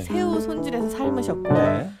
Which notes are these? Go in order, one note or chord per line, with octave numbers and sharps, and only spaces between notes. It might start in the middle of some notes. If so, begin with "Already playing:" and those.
G#2
A3
E3
A3
G2
F#3
D5
D3 D#5
E5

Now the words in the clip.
새우 손질해서 삶으셨고 네.